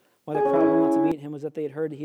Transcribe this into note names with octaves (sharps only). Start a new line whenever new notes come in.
G#4
C#4
E4